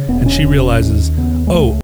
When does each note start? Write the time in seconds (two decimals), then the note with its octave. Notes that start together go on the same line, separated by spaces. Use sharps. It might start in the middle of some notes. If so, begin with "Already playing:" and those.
Already playing: C#3
0.08 E1 B3
0.21 B3
0.26 C#4
0.45 E1
0.81 D#2
1.17 C#3 B3
1.47 G#3
1.55 C#2 A3